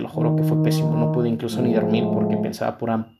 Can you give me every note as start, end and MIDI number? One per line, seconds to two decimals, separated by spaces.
0.15 1.41 51
1.50 2.53 45
1.50 2.53 53
1.50 2.53 56